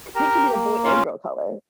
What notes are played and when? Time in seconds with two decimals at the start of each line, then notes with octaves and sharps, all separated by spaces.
0.15 G4 A#4 A#5
0.49 A#3
0.84 C#4 F4 F5